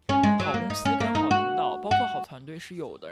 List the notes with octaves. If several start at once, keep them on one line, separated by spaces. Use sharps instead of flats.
C#4
G#3
F#3
A#3
D#4
C#4
A#3
D#4
F#4
F#4